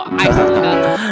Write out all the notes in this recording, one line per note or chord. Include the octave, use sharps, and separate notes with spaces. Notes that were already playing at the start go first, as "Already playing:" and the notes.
Already playing: F#4
F#2
E4
F#2 D4 F#4
E3
C#4 E4